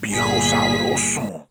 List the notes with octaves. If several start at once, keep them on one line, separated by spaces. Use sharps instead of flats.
G1 A#2 G#4 B6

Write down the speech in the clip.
Viejo sabroso.